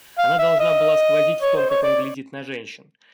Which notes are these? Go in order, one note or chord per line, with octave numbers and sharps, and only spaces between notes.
F5
E5
D#5
C#5
C5
C#5
D5